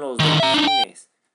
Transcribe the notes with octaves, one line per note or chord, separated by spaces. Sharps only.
D3 D#3
E5 A#5
D4 D#4
G5